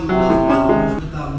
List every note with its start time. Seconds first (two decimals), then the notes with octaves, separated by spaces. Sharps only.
0.09 C3 F#3
0.30 A2
0.49 C#4
0.69 G#3